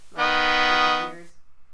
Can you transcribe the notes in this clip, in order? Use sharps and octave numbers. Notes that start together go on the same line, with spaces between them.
D#3 B3 D#5